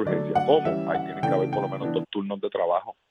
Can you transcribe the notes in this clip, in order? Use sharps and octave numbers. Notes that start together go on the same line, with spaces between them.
D3 F#3 A3 D5
F#5
E3 G3 C#4 E5
F#5
C#3 E3 A3 D4 G5
G5
E3 B3 D4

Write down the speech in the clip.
urgencia. ¿Cómo? Ahí tienen que haber por lo menos dos turnos de trabajo,